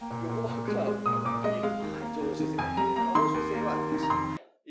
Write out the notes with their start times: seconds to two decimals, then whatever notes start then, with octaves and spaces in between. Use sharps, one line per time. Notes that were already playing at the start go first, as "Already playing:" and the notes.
Already playing: A#3 G5
0.11 A#2
0.29 A#2
0.49 A#2
0.68 G#3
0.87 G#3
1.06 A#2 D#6
1.25 A#2 D6
1.44 G#3 D#5
1.63 G#3 F5
1.82 D#2
2.01 A#3
2.21 D#2
2.40 D#3
2.58 F2 G#5
2.77 G3 A#5
2.96 A#3 A#5
3.15 D#3 C6
3.34 D#2
3.54 A#3
3.72 D#2
3.92 D#3
4.03 A#5
4.10 F2 C6